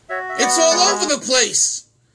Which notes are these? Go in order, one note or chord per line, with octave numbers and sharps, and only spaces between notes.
F#4 C#5 E5
E5
B3 D5 F#5
G#3 D5 F#5
C#5 E5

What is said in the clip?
It's all over the place.